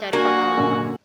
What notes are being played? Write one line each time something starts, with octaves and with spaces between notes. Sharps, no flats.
A#3 D4 F#4 G#5
F#2 A#2 D3